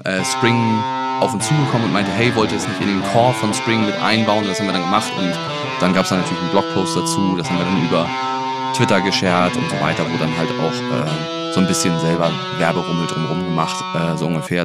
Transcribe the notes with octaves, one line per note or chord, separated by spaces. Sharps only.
C3
A2
E2
F#2
G2
F#2
E2
F#2
F#2
G2
A2
C3
G3
B3
G3
A3
A3
C4
A3
B3
G3
E3
D3
C3
F#3
D3
E3
C3
D3
C3
B2
C3
A2
B2
B2
G2
A2
B2
B2
E3
G3
F#3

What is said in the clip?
äh, Spring auf uns zugekommen und meinte, hey, wollt ihr es nicht in den Core von Spring mit einbauen? Das haben wir dann gemacht und dann gab es dann natürlich einen Blogpost dazu, das haben wir dann über Twitter geshared und so weiter, wo dann halt auch äh, so ein bisschen selber Werberummel drumherum gemacht, äh, so ungefähr.